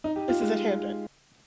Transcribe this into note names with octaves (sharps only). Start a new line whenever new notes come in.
D#4
G4
F4
G#3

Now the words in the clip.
this is a tangent.